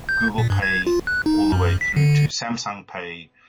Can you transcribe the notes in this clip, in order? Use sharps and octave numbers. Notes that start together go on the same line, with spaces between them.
G6
A#2
G2
G#6
F4
F#6
D#4
F#2
B6
D3